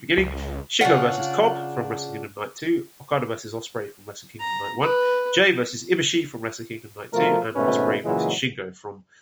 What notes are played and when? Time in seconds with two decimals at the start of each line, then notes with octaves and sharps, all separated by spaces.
0.17 C#2
0.81 C#3 D4 F4 F#5
4.40 A#5
4.82 B4
7.13 B2 F3 A3 F4 A#4
7.55 G#1 G#2 B2 A3 C#4 B4
8.04 A#2 C#3 E3 F#3 G#3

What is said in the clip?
Beginning, Shingo versus Cobb from Wrestle Kingdom Night 2, Okada versus Ospreay from Wrestle Kingdom Night 1, Jay versus Ibushi from Wrestle Kingdom Night 2, and Ospreay versus Shingo from